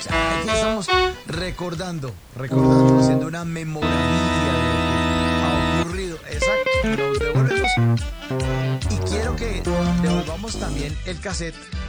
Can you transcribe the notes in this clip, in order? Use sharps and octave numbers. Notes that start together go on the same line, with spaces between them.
E3
A3
F#4
C3 D#3 C4
E2 B3 D#4 E5 A5 A#5
C5
C5
A3
G#4
A#4
C3
G4
F#5
A#2
C3
F#2
D#2
F1
F3
G#1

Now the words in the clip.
Aquí estamos recordando, recordando, haciendo una memorabilia de lo que ha ocurrido. Exacto, nos devolvemos. Y quiero que devolvamos también el cassette